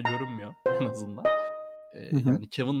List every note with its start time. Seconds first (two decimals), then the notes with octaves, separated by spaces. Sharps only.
0.05 A#5
0.66 C5
1.25 D#5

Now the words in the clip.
görünmüyor en azından. Ee. Yani Kevin